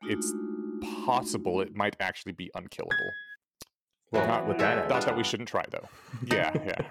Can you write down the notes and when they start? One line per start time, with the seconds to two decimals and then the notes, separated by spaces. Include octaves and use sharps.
0.01 G#3 A3 D4 D#4 F4 F#4
2.91 G#6
4.14 E3 F#3 B3 F#4
4.59 G#3 A4 C#5 E5
4.93 G3 B3 D4 F4
6.31 D#4